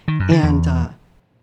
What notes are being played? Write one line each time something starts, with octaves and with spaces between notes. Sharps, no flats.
D#3
F#2
D3
E2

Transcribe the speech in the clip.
And uh,